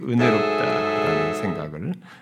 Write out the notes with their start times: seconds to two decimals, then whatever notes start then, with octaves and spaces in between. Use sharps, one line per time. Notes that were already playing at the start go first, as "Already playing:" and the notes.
0.19 G#2 F#3 G#4 A4 E5